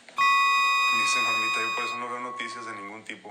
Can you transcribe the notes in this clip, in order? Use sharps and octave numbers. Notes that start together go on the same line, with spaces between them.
C#6 D#6 B6